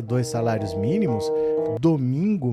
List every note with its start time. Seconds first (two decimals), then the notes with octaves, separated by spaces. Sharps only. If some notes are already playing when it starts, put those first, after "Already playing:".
0.08 D#3
0.34 E3
0.58 D#3
1.07 D#3
1.57 E3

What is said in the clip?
2 salários mínimos, domingo,